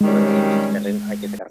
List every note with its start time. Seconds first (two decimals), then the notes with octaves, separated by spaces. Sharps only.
0.01 C3 D#3 G3 G#3 C#4